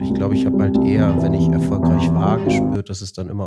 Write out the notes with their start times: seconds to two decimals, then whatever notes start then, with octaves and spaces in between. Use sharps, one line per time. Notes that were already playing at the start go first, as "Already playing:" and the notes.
Already playing: C2 G3
0.10 C2
0.31 C2
0.54 G3
0.75 C2
0.96 E2
1.18 E3
1.39 E2
1.61 E1
1.83 E2
2.03 E2
2.25 G3
2.47 G#1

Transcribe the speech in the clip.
Ich glaube, ich habe halt eher, wenn ich erfolgreich war, gespürt, dass es dann immer